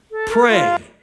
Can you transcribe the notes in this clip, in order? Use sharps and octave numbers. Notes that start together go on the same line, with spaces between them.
A4
A#4
F4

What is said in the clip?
pray.